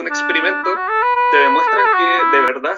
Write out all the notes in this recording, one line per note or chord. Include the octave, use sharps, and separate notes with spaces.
D4
E4
F#4
A4
B4
B4
A4
B4
A4
F#4
E4